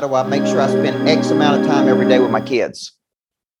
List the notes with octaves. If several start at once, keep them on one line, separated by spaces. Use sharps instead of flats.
B2 G#3 C#4 D#4 G4 G#6